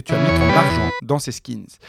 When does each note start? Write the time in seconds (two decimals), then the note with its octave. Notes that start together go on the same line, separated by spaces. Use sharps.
0.09 C#3 E3
0.29 E2 C#5
0.41 C#5
0.49 C#3 G3 B4
0.69 E2